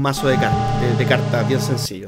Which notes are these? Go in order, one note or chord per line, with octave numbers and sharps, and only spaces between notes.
A#2 D3 G#3 G4 F#5